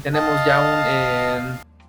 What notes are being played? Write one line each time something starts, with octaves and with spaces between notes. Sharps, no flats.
D#5 F5 A5